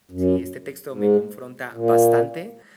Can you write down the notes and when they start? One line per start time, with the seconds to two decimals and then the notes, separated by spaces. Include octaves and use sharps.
0.12 F#2
0.93 G#2
1.73 A#2